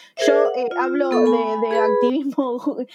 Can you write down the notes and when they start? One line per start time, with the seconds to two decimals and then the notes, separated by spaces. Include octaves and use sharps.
0.17 G#4 A#4 C5 E5
0.45 F#5
0.71 F4
1.11 B3 A4 C#6
1.26 G#5 B5
1.71 G#4 B4 B5